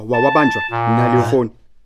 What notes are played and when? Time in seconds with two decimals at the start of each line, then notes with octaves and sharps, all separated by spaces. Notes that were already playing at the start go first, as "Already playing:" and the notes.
0.14 A5
0.71 A#2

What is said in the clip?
wa- wabanjwa naleyo phone